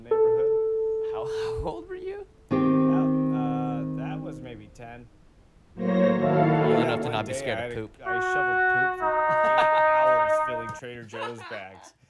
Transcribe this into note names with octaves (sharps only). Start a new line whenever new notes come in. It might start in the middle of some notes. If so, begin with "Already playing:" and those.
A4
D#3 C4 G4
A2 F#3 A#3 C5 C#5 A#6
D#3 A#3 E4 F#4 A4 F5
F#4
D#4